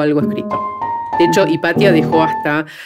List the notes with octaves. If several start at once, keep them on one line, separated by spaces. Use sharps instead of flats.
G#3
C6
A#5
A5
D#1
A5